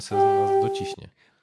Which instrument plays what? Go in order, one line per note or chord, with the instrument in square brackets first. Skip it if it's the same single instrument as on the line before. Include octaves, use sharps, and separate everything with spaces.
[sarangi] G4